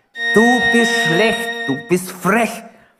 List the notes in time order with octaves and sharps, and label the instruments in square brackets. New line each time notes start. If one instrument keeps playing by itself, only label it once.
[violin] A#3 A#6